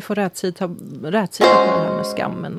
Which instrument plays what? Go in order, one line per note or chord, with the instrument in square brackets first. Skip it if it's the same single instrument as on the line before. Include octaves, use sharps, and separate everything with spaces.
[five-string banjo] G#3 C#4 F#4 C5